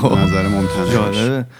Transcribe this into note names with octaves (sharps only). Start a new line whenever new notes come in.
B1 F#2 E3 E5
B4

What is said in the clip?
نظر ممتنع داشت. جالبه.